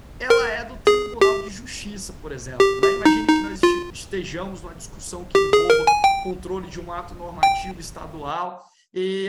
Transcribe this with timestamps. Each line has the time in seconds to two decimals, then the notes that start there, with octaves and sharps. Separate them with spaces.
0.30 A#4
0.87 G#4
1.21 G4
2.60 G4
2.82 G4
3.05 D#4
3.28 D#4
3.63 F4
5.35 G4
5.53 G#4
5.70 A#4
5.87 G#5
6.04 G5
7.43 G5